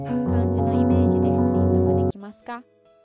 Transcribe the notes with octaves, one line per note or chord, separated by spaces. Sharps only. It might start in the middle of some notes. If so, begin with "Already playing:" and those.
Already playing: C#3
B3
F#2
F#3
C#3
B3
F#2
F#3
C#3
B3
F#2
F#3
C#3